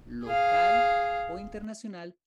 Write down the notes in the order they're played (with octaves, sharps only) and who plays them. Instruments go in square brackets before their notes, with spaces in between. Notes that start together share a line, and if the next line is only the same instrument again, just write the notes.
[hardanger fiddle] G#4 F5